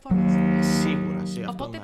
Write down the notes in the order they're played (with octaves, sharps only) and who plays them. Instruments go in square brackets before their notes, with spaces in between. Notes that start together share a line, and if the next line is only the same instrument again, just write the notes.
[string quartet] D#2 [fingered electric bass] F#3